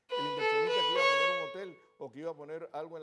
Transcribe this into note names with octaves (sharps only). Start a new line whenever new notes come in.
B4
A4
B4
C#5